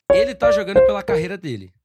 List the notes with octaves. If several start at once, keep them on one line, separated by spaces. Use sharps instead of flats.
C#5
D5
C5
A#4